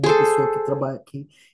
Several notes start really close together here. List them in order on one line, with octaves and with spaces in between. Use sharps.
G#4 C5 A4